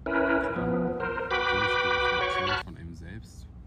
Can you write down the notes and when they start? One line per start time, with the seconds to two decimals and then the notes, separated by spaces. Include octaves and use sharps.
0.06 C#4 E4 A#4 B4
0.56 F3 B3
1.00 A#4 C5
1.31 F#4 B4 G5 B5 D6
2.21 F#4 C#5 C#6
2.47 A5 B5 F6 F#6